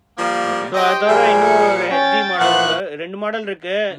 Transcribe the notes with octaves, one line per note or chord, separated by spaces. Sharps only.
F3 G3 A#3
G4 C5 D#5 G5
A#2 F3 G3 G#4
C#7
C#4 G5 A6
A#2 E3 F3 F#5 C#6 F#6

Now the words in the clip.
ஓகே ஸோ அது தவிர இன்னொரு ஹெச்டி மாடல் இருக்கு ரெண்டு மாடல் இருக்கு.